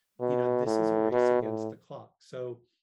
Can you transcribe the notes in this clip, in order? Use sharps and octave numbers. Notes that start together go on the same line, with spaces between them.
B2
A2
B2
A2